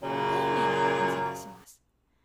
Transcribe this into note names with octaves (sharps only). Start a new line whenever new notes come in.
F#2 A#2 C#3